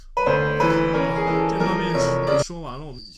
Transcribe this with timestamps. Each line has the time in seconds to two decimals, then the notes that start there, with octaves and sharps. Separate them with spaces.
0.17 B4
0.26 D2 C5
0.60 E3 B4
0.94 C#4 A#4
1.16 G#4
1.27 E3
1.38 A4
1.60 F3 A#4
1.94 F1 C#5
2.27 C#3 D5